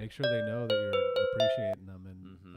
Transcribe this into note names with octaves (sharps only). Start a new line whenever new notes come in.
D5
C5
B4
C5
E5